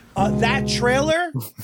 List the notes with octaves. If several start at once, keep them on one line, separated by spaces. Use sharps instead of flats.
C#2 B2 G#3